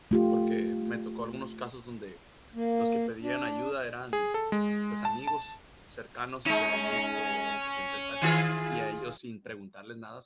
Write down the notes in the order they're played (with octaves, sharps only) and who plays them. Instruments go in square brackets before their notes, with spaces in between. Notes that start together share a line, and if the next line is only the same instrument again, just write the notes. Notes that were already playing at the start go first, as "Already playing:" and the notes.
[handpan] A3 F4 G4
[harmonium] A#3
D4
[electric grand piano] G#4
A4
G#3
A5
A5
[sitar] G#3 D#4 [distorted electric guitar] C#4
[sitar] D#3 F4 G#4